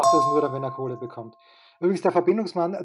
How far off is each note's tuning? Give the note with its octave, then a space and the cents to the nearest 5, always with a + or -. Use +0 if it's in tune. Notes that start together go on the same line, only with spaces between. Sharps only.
F5 -45 C6 +30